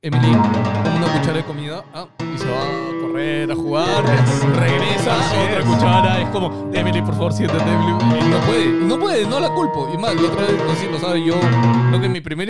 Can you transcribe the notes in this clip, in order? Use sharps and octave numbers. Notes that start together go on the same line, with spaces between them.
B2
A#2
G#2
G#2
G2
G2
G#2
G3
E3
D#3
C#3
E3
G3
E3
D#3
C#3
B2
B2
C#3
C#3
B2
C#3
D#3
G3
E3
E3
D#3
G#2
G2
A#2
G#2
A#2
G#2
G2
G#2
G2
G#2
A#2
D#3
E3
D#3
E3
D#3
E3
E3
D#3
G3
E3
D#3
E3
E3
B2
A#2
A#2
B2